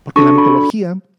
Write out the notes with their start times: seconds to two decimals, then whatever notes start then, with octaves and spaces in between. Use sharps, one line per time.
0.16 D4 F#4 A4 C#6
0.38 B5